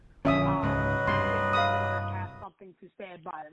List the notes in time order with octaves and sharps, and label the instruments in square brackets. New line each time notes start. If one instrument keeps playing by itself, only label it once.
[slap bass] A#1 D3 F3 [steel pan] C#4 E5 D#6
[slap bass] C#2 G#2 C#3 [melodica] F#3 B4 D#5
[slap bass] G2 C3 G3 [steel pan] C6
[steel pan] F5 B5 D#6